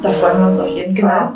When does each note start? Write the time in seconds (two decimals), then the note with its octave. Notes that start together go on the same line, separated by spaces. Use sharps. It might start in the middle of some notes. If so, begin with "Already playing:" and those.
Already playing: F2 G#3 D#4
0.08 A#4
0.19 C#5
0.29 A#4 D#5
0.40 A#4
0.50 D#3 A#3 C#4